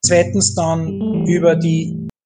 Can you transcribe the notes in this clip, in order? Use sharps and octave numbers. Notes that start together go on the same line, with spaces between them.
G2 B2
G3
A3
E3 G3
E3 G3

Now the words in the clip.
Zweitens dann über die,